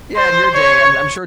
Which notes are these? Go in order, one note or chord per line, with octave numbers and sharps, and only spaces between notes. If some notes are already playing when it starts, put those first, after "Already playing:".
C5
C#5